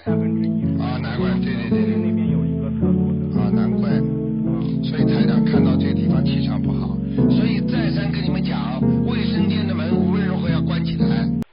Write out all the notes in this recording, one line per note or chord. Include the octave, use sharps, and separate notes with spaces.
G#2 E3 A3
F#2 C#3 E3
C#2 B2 F#3
G#2 F3 A3
E2 C3 E3
F2 D3 F#3
C2 B2 F#3 G#3
A3
G#3
C#2 C3 D#3 A3
C#2 C3 E3
C2 C3 D#3 F#3 A3
G#3 A#3
A3
F#2 C#3 E3 G#3 A#3
E2 C#3 F3
C#2 C#3 F#3
C#2 C3 D#3 F#3 A3 B3
D#2 C#3 E3
D2 D3 F#3
E2 C3 F3 G#3 A#3
G2 E3
F#2 D3 F#3 A3
E2 C3 E3
D#2 C#3 F3 G#3 A#3